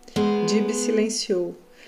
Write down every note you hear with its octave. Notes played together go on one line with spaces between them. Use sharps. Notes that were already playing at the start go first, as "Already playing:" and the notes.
G#3 B3 C5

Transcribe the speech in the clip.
Dibs silenciou